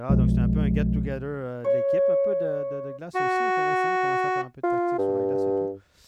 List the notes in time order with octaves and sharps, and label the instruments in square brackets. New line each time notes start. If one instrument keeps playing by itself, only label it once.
[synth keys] B1 B2 F3 G#3
[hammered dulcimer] C#5
[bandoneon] F#4
[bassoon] F4
G2